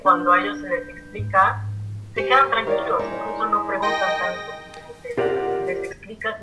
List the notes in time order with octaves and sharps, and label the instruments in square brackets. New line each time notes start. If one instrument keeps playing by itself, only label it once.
[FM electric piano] D4 B4 G6
G#2
[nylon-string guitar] G4 C5 G#5
[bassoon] D#3 [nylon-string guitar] E4 F5 [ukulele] A#4 C#5 D5
[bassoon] G#3 [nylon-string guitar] D#4 E4
[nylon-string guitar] D#4 [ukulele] G#4 A#4 [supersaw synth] D#5 G5 A#6
[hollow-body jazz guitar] F4 G4 A#4 C#5 D5 F#5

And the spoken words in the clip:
cuando a ellos se les explica, se quedan tranquilos, incluso no preguntan tanto, como que les, explicas